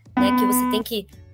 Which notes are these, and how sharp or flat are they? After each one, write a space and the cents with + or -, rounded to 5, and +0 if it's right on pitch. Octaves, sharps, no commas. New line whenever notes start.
B3 +20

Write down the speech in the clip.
né? Que você tem que